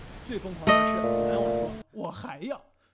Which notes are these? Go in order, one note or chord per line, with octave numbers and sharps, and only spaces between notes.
A3 D#5
A#2